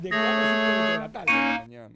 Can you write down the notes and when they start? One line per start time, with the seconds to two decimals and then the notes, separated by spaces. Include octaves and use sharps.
0.11 A3 G#4 C#5 A#6
1.28 A#3 C#4 D#4 C#6 C#7 D#7